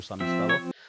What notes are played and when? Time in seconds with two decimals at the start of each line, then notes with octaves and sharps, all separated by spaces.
0.20 F3 C4 E5
0.49 C#5